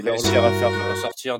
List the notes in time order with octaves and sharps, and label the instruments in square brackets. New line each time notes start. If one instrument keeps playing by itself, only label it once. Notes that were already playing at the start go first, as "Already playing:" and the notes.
[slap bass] G2 [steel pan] E4 F#5 [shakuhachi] F#4 [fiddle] A#4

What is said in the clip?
Réussir à faire ressortir